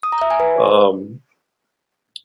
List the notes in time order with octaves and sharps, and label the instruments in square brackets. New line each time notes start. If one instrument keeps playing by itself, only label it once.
[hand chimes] D#6
A#5
E5
G#5
B4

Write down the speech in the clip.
Um,